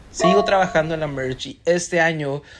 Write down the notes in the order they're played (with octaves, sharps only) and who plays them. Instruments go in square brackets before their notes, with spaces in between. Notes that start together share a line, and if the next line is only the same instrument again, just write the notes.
[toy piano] F4 A4 E5 F5 G5 C#6